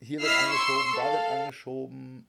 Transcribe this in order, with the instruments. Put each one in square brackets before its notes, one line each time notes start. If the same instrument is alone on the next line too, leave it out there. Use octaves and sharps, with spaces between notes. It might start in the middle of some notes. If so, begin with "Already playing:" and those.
[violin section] E4 D#5 E6 F6 B6 C7
C6 C#6 E6 C7 C#7
A4 F5